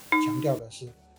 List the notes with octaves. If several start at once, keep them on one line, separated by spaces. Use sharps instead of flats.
D#4